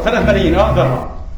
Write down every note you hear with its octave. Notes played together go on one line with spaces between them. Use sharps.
C#2 A#3
C#2
C3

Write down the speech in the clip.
ثلاث ملايين آه ذرة.